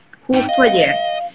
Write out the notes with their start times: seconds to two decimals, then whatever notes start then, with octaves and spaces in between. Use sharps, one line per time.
0.34 D#4 C5
0.49 D#5 F5